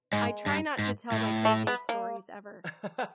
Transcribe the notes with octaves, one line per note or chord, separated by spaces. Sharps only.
G#2 G#3
G2
G#2
A2
A3
B3
A#3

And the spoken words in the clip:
I try not to tell my craziest stories ever.